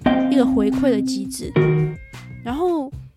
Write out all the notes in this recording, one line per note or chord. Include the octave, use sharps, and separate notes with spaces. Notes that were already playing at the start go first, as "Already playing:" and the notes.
C4 D#5 F5 G5
D#3 F#4 A#4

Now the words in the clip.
一个回馈的机制，然后